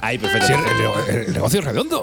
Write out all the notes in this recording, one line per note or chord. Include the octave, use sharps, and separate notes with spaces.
G4
F#4
B4
C5